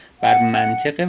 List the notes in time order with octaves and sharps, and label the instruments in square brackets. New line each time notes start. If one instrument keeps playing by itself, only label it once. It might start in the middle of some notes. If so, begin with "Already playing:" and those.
[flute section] F#5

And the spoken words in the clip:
بر منطق